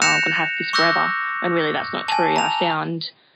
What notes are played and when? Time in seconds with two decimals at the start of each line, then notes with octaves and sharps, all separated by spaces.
0.02 F#6 G6 A#6 C#7 E7 F7
0.73 C#6 D6 E6 F#6 G6 A#6
2.08 G#5 A5
2.36 A#5 F7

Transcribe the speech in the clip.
oh, I'm going to have this forever. And really, that's not true. I found